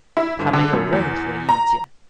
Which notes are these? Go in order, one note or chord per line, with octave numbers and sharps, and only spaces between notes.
E4
G1
D3
F#2
E2
A#5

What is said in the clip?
他没有任何意见，